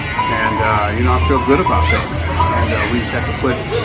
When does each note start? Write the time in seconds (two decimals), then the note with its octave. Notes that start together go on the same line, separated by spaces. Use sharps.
0.18 B5
0.32 C6
0.45 B5
0.56 A5
0.62 A#5
1.07 C6
1.22 C6
1.36 B5
1.66 B5
2.40 B5